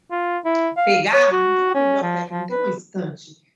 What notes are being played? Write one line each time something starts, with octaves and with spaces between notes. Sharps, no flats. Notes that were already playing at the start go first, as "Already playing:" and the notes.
F4
E4
F5
C#5
F#4
C#4
F3
F3
B4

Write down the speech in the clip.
pegar, não tem uma biblioteca, não tem uma estante.